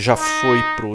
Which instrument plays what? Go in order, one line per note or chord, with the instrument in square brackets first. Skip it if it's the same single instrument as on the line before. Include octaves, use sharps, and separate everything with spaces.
[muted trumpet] D#4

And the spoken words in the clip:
já foi pro